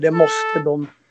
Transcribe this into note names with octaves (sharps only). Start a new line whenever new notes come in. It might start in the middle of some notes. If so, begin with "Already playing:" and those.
A4